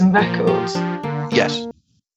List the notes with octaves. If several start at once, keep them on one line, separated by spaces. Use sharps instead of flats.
A#2 F3
F3 G4
F3 D4
D3 A#3
D3 A#3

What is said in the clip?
and records. Yes.